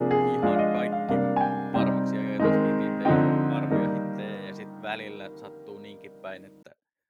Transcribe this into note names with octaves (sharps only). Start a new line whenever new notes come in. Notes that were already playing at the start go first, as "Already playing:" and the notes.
Already playing: C3 F3 A#3 D4 G#4
G#4
F3 G#3 D4 F5
F5
D#5
D#5
F5
C3 G3 A#3 D4 F5
G#5
G5
C3 G3 C4 D#4 G5
D#3 G#3 C4 D#4
D3 F3 C4 D#4 G5
D#3 G3 A#3 D#4